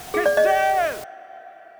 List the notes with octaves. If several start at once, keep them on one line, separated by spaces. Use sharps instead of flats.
G#4
D5
D#5